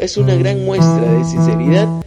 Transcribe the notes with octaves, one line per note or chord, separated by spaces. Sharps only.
C3
E3
E3
E3
E3